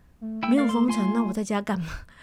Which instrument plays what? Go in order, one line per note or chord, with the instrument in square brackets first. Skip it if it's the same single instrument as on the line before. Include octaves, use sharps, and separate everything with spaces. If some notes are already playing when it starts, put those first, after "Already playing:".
[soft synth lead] A3
[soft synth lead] A3 [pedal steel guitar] E4 G5 E6
[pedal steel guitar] A#4 D5 F5
A4 C6
F4 G#5 C6